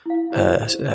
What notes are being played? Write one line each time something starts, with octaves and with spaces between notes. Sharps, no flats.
E4 F5
E4 G4 A#4 C5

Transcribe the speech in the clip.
uh,